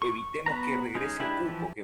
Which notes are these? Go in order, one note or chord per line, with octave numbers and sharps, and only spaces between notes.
C#6
B3 F#4 B4 A#5
G#3 C#4 D#4 G#4
D4 E4 G4 B4
E3 F3